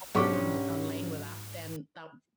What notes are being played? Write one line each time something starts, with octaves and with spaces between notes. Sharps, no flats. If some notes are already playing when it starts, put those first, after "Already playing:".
B1 G#2 C#4 D4 G4 C#6 D6